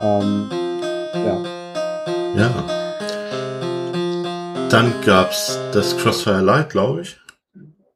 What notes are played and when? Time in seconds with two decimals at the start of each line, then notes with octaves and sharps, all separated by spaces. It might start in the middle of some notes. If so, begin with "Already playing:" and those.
Already playing: D#4
0.20 C4
0.51 F3
0.82 D#4
1.13 F3
1.44 F3
1.75 D#4
2.06 F3
2.38 F3
2.68 D#4
3.00 G#3
3.31 C3
3.61 F3
3.93 F3
4.24 F3
4.55 C3
4.86 G#3
5.17 G#3
5.48 C3
5.80 F3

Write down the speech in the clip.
Ähm, ja. Ja. Dann gab's das Crossfire Light, glaube ich.